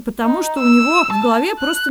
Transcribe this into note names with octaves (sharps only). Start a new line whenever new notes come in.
D#4
E6
A5
F#6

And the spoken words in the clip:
потому что у него в голове просто